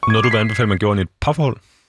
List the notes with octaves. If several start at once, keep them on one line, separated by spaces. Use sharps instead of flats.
C#6
G#6
D6
C7
B6